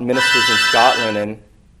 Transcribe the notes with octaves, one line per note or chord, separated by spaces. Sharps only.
B5 E6 F#6 G6 A6